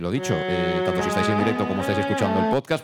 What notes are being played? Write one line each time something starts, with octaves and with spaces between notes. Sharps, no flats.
F#3
G#3
B3
C#4
A3